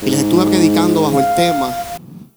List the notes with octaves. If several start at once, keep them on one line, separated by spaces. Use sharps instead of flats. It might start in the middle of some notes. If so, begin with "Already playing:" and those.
G#2
F5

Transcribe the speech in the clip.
Y les estuve predicando bajo el tema